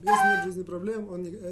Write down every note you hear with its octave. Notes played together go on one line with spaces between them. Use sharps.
G#5
C6
G5